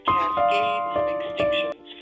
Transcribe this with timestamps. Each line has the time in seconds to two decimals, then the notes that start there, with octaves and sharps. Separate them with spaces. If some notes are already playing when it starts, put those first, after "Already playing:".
0.08 C6 D#6
0.37 D5 F5
0.96 D5
1.40 D5